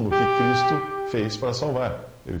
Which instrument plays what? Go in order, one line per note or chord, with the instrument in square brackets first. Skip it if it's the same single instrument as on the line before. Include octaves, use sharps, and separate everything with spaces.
[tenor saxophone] G4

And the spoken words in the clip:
no que Cristo fez para salvar. Ele